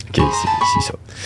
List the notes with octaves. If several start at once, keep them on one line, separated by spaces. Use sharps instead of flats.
G#4 C5 D#5 B5 C#6
A#5 C6
A5 B5
B5 C#6
G#4